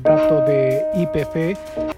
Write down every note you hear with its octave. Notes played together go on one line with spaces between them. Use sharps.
D#4
D#4